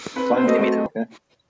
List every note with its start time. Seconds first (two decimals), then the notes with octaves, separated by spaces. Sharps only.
0.16 C4 B4
0.32 C4
0.38 C5
0.47 A3 D#5
0.63 F#3